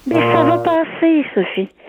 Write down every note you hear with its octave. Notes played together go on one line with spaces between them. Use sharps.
A#2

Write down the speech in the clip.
Mais, ça va passer, Sophie.